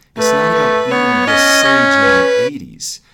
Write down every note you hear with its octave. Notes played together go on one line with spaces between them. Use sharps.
A3 B4
B4
B3 C#5
C#4 D#5
C#4
B4